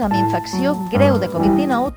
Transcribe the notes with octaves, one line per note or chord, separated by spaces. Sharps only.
A2 A5
F#3
G2
E3 G3